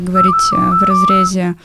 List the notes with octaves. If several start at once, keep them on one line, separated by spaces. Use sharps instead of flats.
E6
D6
E6
D6
E6
D6
E6